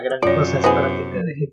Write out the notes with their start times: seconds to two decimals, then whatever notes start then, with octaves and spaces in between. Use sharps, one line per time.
0.23 F#2 C3 F4 C#5 D5
0.64 B3 E4 G#4 C5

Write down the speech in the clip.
gran cosa, es para que te deje